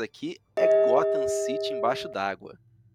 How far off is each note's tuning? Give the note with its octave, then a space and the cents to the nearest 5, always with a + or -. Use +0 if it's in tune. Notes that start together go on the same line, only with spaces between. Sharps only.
G4 +45 D#5 +40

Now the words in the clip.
aqui, é Gotham City embaixo d'água.